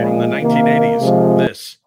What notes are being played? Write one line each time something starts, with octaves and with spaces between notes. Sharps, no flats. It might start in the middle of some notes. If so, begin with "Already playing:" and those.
Already playing: A#2 F3 G#3
C3 D#3 A#3
C3 F3 G#3